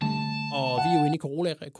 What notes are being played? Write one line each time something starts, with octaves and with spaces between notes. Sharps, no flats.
D3 G3 A3 A5
F#5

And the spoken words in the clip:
Og vi er jo inde i corona,